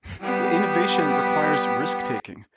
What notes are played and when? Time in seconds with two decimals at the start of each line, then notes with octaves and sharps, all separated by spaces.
0.21 G3 B3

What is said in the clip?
Innovation requires risk taking.